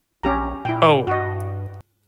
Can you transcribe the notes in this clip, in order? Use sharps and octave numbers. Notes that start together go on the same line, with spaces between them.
A#1 C#4 G4 A#5
A#2 E4 G5
G2 F#4 D#5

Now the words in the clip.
Oh.